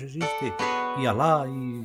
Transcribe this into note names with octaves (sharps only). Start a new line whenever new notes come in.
A4 D5 F#5
B3 F#4 G#4 B4 C#5